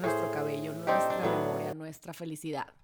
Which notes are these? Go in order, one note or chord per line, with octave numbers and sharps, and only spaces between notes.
A2 G#4 C5
C4 D4 D#4 G4
D4
A2 F#3 B3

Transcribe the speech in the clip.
nuestro cabello, nuestra memoria, nuestra felicidad.